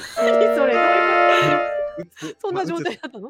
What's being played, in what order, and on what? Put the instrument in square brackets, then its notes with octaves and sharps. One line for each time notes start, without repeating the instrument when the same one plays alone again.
[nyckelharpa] A#3 [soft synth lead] D5 [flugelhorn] E5
[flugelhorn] F4 [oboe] A4 [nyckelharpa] D#5 F5